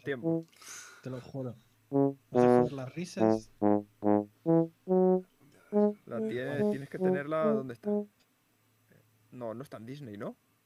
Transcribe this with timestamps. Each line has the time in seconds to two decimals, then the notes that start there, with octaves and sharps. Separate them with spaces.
0.24 E3
1.93 C#3
2.35 B2
3.20 A2
3.62 G#2
4.05 G#2
4.47 E3
4.89 F#3
5.74 G#3
6.16 A3
6.58 G#3
7.00 F#3
7.43 A3
7.86 G#3